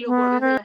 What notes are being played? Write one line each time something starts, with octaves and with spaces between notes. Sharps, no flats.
B3
C4